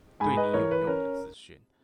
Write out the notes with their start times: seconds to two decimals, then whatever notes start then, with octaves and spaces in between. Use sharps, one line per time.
0.20 G#2 G#5 B5
0.37 B4 D#5
0.53 E3 A#4 C#5
0.71 B4
0.87 C#4 A#4